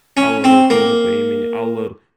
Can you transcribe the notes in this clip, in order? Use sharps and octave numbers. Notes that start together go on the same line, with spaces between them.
C#4
C4
A#3